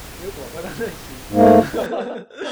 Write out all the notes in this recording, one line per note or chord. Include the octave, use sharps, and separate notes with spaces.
G#2 A3 A#3